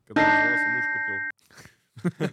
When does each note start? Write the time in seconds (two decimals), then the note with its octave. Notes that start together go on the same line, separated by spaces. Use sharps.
0.16 D4 D#4 G6 A#6 C7